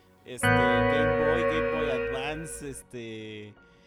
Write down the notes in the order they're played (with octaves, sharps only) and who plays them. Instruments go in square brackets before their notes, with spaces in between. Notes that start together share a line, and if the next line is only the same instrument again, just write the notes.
[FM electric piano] A1 F#6 G6 [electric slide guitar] B3 [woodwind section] A#4 [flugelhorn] C#5